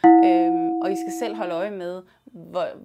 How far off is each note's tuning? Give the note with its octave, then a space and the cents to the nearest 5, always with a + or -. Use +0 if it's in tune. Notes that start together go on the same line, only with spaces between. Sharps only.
E4 +0 F#5 -35